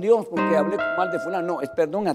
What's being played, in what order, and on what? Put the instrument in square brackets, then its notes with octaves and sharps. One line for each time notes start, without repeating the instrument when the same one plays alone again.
[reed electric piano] G3 [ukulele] D#4 C5
[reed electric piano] E5 F6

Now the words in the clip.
Dios porque hablé mal de fulano, no, es perdón a